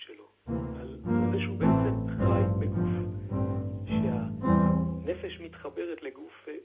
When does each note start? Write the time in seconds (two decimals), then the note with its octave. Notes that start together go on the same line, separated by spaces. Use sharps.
0.47 D2 C3 E3 A#3
1.04 G2 F3 A#3
1.60 A1 A2 E3 A3 C4
2.17 A1 G2 F3 C4
2.73 G1 G2 F3
3.30 A1 G2 D3 G3 C4
3.87 A1 G2 E3 A3
4.43 E2 E3 G3 C4